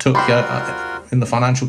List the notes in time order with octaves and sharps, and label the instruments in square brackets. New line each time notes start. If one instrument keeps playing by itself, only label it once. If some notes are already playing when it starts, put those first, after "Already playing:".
[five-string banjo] G3 C4 [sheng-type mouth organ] F4 F#4 A#4 [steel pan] B5 C6